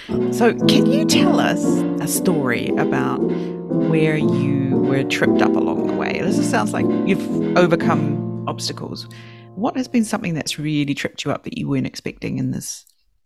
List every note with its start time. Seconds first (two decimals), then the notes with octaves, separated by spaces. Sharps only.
0.09 B2 F#3 A3
0.60 A2 E3 G#3 B3
1.11 A2 F3 A#3 D4
1.63 D3 F3 A#3 C#4
2.14 G3 B3 D4
2.66 G#3 B3 E4 G4
3.17 F3 A#3 D#4 F#4 A4
3.69 E3 G#3 C4 E4
4.20 A#2 F3 A3
4.71 D3 F#3 A#3
5.24 A2 F#3 B3 E4 G4
5.74 G3 A#3 D#4 F#4
6.26 A#2 F3 A3 D4
6.77 A2 F#3 B3 D4 F4
7.28 E3 G#3 B3
7.80 A#2 F3 A3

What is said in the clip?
So, can you tell us a story about where you were tripped up along the way? This sounds like you've overcome obstacles. What has been something that's really tripped you up that you weren't expecting in this,